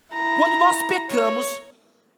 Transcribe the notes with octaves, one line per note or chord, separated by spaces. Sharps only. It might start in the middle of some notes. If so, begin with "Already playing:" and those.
E4 A#5
C#5